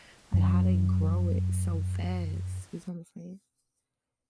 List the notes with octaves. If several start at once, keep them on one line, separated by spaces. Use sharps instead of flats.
F#2 F#3